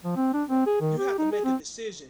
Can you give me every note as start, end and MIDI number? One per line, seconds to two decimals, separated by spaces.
0.04 0.16 53
0.17 0.32 60
0.33 0.44 62
0.49 0.66 60
0.66 0.77 68
0.81 0.95 51
0.98 1.17 67
1.18 1.28 63
1.32 1.42 68
1.44 1.55 60